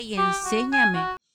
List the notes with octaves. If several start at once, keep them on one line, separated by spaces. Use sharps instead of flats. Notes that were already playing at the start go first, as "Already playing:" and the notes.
G4
F#4
G#5
F#4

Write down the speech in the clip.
y enséñame,